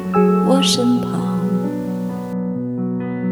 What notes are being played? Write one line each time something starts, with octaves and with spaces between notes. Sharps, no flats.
F#3 G#4 G#5 E6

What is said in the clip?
我身旁，